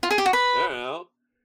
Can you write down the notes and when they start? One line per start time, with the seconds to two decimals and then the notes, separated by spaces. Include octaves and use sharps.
0.03 F4
0.11 G#4
0.18 G4
0.26 F#4
0.33 B4